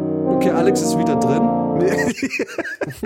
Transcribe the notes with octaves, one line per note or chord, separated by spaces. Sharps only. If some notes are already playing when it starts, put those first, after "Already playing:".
Already playing: F#2 D#3
C4
B3
A#3
F2 D3